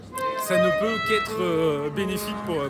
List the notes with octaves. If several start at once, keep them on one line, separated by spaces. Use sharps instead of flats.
C5
D#5
E5
A3
G#3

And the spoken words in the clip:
ça ne peut qu'être euh, bénéfique pour,